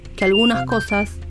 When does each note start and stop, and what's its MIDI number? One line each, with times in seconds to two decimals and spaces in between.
0.20 0.33 96
0.33 0.52 101
0.52 0.63 77
0.70 0.88 91
0.89 1.02 98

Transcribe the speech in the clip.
que algunas cosas